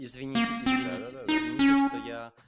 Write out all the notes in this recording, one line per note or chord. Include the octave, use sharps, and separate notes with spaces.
A#3
C4
D#4
C#4